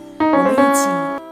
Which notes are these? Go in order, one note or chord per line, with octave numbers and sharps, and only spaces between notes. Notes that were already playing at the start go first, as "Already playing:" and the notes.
D#4
C#4
C4
C#4